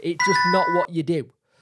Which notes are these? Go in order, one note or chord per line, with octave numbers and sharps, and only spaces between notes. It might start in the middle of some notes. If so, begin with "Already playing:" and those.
B5 F#6 B6
A6